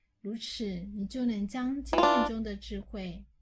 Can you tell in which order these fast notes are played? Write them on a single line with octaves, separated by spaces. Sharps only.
E3 F4 D4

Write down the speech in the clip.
如此你就能将经典中的智慧